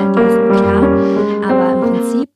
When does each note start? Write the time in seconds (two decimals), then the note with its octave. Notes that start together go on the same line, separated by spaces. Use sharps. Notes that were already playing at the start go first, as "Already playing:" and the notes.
Already playing: G3 C#4
0.17 A#3
0.50 G3
0.82 C#4
1.16 G#3
1.49 C4
1.82 A#3